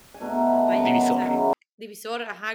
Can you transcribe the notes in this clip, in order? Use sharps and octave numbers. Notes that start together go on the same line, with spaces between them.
G#5
B2 A3 D#4 A5
B5
A5
B5
F#2 D#3 G#3 B3
C#3 F#3 C#4 E4